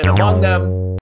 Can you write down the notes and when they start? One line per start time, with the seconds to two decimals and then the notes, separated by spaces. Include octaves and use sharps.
0.03 F#2
0.16 G#2
0.28 F#2